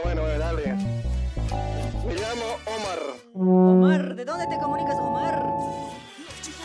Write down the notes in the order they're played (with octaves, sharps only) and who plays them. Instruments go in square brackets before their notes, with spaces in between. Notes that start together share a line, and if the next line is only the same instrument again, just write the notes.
[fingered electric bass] A#1
G3
A#2
B1
A1
G#1
G#1
[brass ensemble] F#3
A1 D#2 C#4 F4 A5